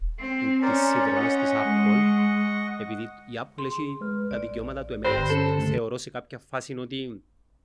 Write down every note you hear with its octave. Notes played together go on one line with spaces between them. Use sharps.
C4
C#4 A#4 C5 D5
D#5 F#5 C#6
G#3
G#4 C6
G#3 B4 F6
A#1 D5
G2 D3 C5
C#4 A4 A5
B1 C#3 A3